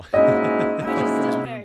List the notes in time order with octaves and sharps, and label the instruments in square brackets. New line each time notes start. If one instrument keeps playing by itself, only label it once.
[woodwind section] G#2 F#3 A#3 C#4 E4 [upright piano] D#5
[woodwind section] G#2 F#3 A#3 C#4 E4